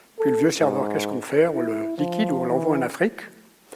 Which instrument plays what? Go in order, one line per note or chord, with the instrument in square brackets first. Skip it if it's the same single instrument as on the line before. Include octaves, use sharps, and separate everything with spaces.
[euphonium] A4
G#2
E4
F3
E3